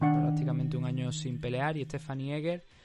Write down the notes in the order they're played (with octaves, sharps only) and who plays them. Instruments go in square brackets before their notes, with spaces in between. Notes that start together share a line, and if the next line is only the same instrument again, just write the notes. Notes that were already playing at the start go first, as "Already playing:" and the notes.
[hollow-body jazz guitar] D#3 D4 F#5